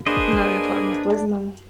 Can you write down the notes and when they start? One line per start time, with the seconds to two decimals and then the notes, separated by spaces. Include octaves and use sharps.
0.06 A#3 D4 G#4 B4 C5 D#5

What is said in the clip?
No había forma. Pues no.